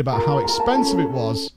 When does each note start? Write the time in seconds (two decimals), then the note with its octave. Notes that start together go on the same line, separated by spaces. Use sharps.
0.12 F4 A#4 A#5
0.43 F4 A#5
0.48 A#4
0.60 A5
0.75 C#4 A4
1.06 C#4 A4